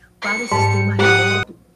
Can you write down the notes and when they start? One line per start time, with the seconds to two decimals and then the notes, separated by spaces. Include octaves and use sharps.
0.22 C#7
0.52 G#2 G3 A5
0.99 G3 G4 F#5 D#6